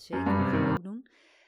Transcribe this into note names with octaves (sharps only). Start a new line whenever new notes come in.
F#2
G2
C3
D#3